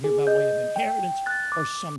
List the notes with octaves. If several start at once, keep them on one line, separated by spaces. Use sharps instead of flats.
G#4
D#5 G6
G5
F#6 A6
D6